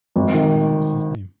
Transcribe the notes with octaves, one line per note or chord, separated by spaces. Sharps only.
G#1
D#3